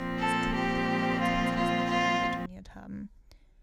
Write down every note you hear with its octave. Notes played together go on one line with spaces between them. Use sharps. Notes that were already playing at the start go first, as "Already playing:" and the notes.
Already playing: A#2 F3 C4
A4
G4
F4
F4
F4